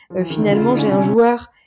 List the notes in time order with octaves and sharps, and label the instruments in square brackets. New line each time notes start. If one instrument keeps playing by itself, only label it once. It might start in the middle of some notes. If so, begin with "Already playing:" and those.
[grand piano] F3
E3
D#3
D3
[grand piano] C#3 [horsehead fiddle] F4
[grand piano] D3
[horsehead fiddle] C#4
[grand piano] C3